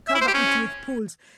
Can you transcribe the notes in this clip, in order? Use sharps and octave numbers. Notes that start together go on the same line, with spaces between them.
E5
E4
C5
G4
C#4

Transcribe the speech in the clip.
cover it with pools